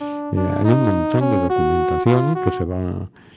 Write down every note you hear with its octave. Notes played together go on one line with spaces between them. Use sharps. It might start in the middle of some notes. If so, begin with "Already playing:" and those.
Already playing: D4
D4
D#4
C#4
F#4
F4
F#4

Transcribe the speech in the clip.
Eh, hay un montón de documentación que se va